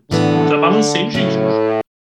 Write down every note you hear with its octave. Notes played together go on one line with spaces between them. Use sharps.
A2 D3 E3 B3
A2 C#3 F#3 A3 C#4